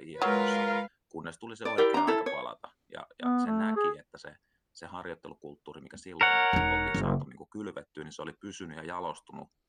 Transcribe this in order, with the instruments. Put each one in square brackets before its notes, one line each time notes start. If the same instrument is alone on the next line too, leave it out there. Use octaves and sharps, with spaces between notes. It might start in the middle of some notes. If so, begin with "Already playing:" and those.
[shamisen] F#3 [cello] G#3 F5 [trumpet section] F4 A#4 [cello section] B4
[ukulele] D5
E4 G4 A#4 D5
D4 A#5
E4 A4
C#5
[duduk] B3
A3
G#4
[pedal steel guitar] A#4 C#5 F#5
[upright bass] E1 D#4
F#1